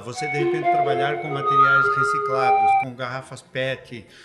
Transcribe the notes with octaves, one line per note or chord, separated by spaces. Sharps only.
F#5
F4
F5
A4
F#5
G#4
D#6
F6
G#4
G5